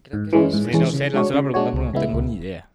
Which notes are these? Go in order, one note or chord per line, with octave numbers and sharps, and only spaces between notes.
G#2
E3 G#3 C#4
G#2
E3 G#3 C#4
C#3
G#3 D4 F#4 C#5
C#3
G#3 D4 F#4 C#5
C#2
C#3 G#3 B3 E4
C#2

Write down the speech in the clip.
creo que Pues no dos. sé, no sé, lanzó la pregunta porque no tengo ni idea.